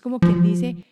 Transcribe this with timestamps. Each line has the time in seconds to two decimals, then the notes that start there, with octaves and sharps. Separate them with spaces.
0.22 F3